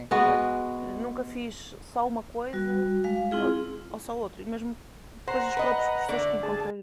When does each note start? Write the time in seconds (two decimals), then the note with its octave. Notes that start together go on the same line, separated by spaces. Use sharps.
0.11 G#3 B3 F#4
2.53 G3 F#4
3.04 G#3 F5
3.31 C4 E4 F4 G#4
5.27 C5 F#5 A#5
5.57 B4 D#5
6.09 D3 A3 D5
6.43 G#4 A5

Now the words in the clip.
Sim, claro. Nunca fiz só uma coisa ou, ou só outra. E mesmo depois os próprios professores que encontrei